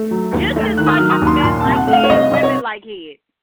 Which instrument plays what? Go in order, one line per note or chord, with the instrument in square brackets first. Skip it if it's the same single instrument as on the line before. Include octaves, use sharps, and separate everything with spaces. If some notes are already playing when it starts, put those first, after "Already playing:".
Already playing: [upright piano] A3
F#3
D#2
A3
D#3 F#6
D#6
F6
F#3
D#6
D#2
C6
A#2 C6
A5
C2
F#5
A3 F#5
F5
C#5
C2 D#5
C2 D#5
C#5